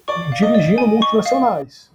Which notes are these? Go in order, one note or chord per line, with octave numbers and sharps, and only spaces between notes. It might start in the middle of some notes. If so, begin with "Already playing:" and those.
D5 C#6
F5
D#5
D5
G#5
C#6
F5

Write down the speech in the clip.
dirigindo multinacionais.